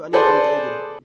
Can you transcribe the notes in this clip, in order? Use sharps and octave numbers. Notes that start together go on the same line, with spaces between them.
G#4 A4 B4 C5 D5